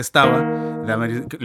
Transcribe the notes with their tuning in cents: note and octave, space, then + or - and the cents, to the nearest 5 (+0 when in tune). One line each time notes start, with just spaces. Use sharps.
D#3 +25 A#3 +0 F#5 +20